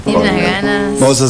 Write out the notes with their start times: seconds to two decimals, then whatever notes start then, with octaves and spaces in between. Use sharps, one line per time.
0.06 C#3 G#3
0.63 C#3